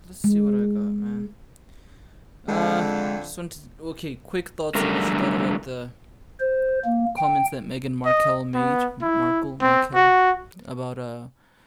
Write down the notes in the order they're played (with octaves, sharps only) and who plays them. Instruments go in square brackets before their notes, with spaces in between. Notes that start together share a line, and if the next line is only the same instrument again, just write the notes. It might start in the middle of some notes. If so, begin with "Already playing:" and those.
[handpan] G#3
[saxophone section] F2 D3 [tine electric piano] G#3
[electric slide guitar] F#2 D3 G3 A3 A#4
[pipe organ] C5
A#3
G5
[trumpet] D#5
B3
E4
C4
F#4